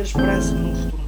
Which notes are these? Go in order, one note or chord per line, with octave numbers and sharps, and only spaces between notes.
E2 A2 D3 C4 G6